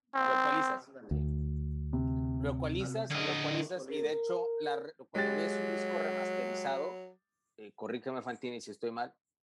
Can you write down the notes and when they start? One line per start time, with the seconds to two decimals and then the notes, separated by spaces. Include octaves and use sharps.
0.15 C4
1.11 D2
1.93 C3
3.11 D3 D#5
3.91 A#4
5.15 F#3 G#3 G4 A6